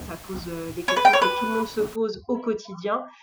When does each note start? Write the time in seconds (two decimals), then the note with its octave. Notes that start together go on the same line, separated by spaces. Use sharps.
0.88 C#5
0.96 B4
1.05 G5
1.13 C#5
1.22 B4